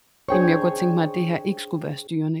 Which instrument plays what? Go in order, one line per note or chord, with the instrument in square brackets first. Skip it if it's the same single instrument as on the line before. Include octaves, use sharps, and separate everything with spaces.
[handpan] D4 C5 C#5 [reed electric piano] G#4 G5 C#6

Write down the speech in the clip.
Jamen, jeg kunne godt tænke mig, at det her ikke skulle være styrende.